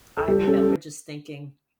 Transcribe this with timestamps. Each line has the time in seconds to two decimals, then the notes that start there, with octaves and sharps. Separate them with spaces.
0.17 A4
0.28 G3 G4
0.47 C#4 A4